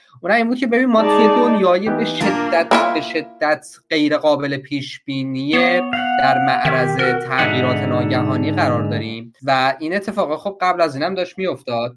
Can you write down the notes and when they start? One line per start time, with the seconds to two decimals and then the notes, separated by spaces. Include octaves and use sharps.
0.96 G#3 D#4 G#4 D5 A5
1.87 E3 B3 D#4 G4
2.20 A#2 A#3 D4 F4 A#4
2.71 A#3 E4 F4
5.53 B3 C#5
5.93 F5 F#5
6.65 D#3 G4
6.99 F#4 A#4
7.39 G#2 D3 D#4 E5 F#5